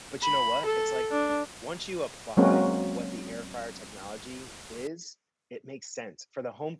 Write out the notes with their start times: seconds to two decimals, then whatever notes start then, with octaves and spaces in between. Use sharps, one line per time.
0.24 B5
0.66 A4
1.11 D4
2.37 F#3 G#3 A#3 C4 C#4 F#4